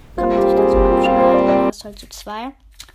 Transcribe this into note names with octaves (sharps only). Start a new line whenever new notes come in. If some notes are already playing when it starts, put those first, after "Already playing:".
A#2 G3 C4 F4
G4
G#4
G4
F4
F4
C5
D5
D5